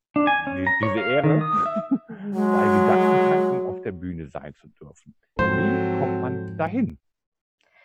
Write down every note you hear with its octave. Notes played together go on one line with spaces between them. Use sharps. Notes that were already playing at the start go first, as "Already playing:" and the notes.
D4
G#5
C#4
A#5
C#5
F5
D#3
D#6
E5
F#3 G#3
G#2 F3 F#3 C4 A4 C5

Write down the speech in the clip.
die, diese Ehre, bei Gedankentanken auf der Bühne sein zu dürfen. Wie kommt man dahin?